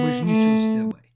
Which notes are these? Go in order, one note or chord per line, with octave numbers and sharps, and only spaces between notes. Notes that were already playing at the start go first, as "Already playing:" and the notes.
Already playing: B3
A3